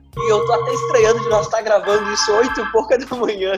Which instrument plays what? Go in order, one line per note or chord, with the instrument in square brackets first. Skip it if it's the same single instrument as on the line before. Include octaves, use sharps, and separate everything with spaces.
[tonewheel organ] C3 A#4 C6 C#6
A5 C6 D6 E6 G6 G#6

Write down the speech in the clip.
E eu tô até estranhando de nós estar gravando isso oito e pouca da manhã,